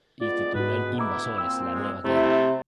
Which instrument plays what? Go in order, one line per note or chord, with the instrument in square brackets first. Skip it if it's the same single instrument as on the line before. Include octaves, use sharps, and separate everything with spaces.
[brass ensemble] D2 G#3 B3 [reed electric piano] F4 [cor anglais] D5
[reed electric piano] G#2 F#4 [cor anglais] B4
[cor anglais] E4 [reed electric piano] A#5 D6
[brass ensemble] A#2 C4 [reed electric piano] E6
[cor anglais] G#3
[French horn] C3 [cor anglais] A3 [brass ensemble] E4